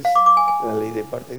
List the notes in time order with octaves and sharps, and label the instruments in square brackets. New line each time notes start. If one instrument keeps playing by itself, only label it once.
[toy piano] F5
D6
D6
G#5
G#5